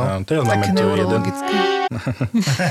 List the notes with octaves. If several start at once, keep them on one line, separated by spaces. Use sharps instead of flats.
G5
A4
C#4
F#4 G4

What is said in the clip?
áno, teraz máme Také to jeden, neurologické.